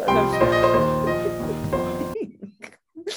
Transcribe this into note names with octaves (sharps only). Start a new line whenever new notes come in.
C2 C3 F3 G5 C6
D#5
A#1 A#2 F3 C5
D#5
C5
D#2 D#3 C5
A#1 A#2 F3 D#5
D#2 D#3
G1 F2 F3 C5